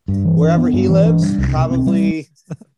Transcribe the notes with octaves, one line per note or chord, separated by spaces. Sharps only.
G2
E3
D4
B3
G2
E3
D4
G3
C2
B2
C4
G3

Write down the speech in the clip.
wherever he lives, probably